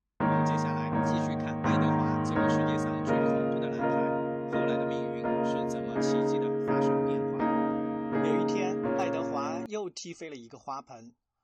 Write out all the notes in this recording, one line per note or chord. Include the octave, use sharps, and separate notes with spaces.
G#2 D#3 A#3 D#4 C#5
G#2 D#3 A#3 D#4 C#5
G#2 D#3 A#3 D#4 C#5
G#2 D#3 A#3 D#4 C#5
C#3 A#3 F4 A#4 D#5
C#3 A#3 F4 A#4 D#5
C#3 A#3 F4 A#4 D#5
C#3 A#3 F4 A#4 D#5
C#3 A#3 D#4 G#4
C#3 A#3 D#4 G#4
C#3 A#3 D#4 G#4
C#3 A#3 D#4 G#4
A#2 A#3 C#4